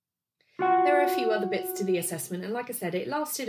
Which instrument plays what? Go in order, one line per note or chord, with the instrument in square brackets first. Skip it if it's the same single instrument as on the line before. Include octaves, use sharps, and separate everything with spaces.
[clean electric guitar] F4 F#4 F#5